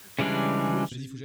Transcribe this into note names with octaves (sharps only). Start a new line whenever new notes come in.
C#3 E3 G3 G#3 D4